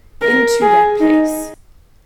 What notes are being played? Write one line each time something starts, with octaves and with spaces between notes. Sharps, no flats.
A#4
G#4
D#4